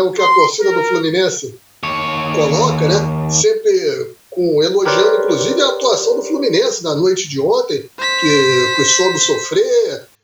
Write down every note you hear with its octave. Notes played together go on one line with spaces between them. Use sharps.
C6
A#4
D#2 C#5
G4 A#4 B4 C#5 D5 C6
C5 B6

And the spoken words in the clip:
O que a torcida do Fluminense coloca, né? Sempre com elogiando, inclusive, a atuação do Fluminense na noite de ontem, que, que soube sofrer,